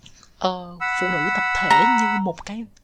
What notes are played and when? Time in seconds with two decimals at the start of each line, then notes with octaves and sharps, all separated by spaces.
0.81 F#5 B5 E6
1.70 A#5